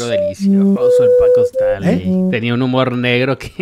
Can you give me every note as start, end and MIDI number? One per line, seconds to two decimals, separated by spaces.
0.09 0.28 74
0.39 0.75 55
0.78 1.45 71
1.54 1.73 72
1.81 2.01 53
2.03 2.30 54